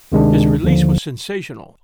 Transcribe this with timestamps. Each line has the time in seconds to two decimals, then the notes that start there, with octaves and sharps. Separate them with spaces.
0.12 D2 C3 D#3 G#3 D4
0.64 D#2 D3 F3